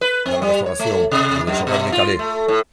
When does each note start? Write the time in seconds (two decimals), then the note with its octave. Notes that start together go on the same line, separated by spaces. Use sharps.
0.01 B4
0.26 C4
0.42 G3
0.66 C#5
0.79 A3
1.11 C3
1.47 F#2
1.67 B2
1.92 F4
2.19 A3
2.48 A2